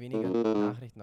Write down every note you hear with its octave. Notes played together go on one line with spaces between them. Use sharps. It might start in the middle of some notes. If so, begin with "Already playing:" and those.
A2
F#2
A#2
A2
G#2